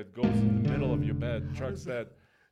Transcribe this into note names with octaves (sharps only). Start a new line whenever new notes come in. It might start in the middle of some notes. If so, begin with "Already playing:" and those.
F1 A2 G#3 A#3
F1 D3